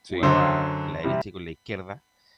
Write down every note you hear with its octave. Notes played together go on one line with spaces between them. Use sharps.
F#2 D3 F#3 C5
C3 E3 G3